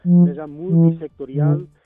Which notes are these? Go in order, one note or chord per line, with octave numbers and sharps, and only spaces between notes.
F3
E3
D3